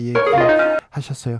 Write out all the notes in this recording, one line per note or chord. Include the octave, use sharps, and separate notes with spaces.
A#4 C#5
G#4
F5
F4
D#5
D#4
C#4